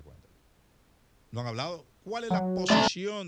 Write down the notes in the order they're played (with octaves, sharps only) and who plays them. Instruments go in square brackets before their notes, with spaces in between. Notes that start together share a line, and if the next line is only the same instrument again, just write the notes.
[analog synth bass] F#3
[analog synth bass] A3 [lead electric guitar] C4 D5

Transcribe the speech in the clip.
de Cuentas? No han hablado. ¿Cuál es la posición